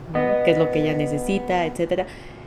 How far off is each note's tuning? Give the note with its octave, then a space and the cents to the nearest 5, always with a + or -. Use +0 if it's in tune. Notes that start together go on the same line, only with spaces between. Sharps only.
B3 +0 D#5 -20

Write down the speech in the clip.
qué es lo que ella necesita, etcétera.